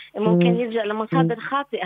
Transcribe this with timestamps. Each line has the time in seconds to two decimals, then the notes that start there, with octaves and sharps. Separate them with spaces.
0.25 F3
1.12 E3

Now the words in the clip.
ممكن يلجأ لمصادر خاطئة